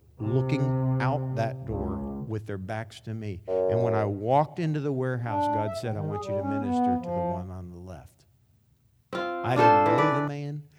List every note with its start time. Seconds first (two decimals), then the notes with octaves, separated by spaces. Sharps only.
0.20 C3
1.67 C#2
3.48 F#2
5.26 D4
5.65 E5
5.77 A2
5.93 D#3
6.10 G#4
6.22 G3
6.40 C#4
6.59 B3
6.98 F3
9.13 C4 F4
9.56 D4 F4 A4 C5
9.86 E3
9.98 B4 D5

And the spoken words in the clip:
looking out that door with their backs to me. And when I walked into the warehouse, God said, I want you to minister to the one on the left. I didn't know the man,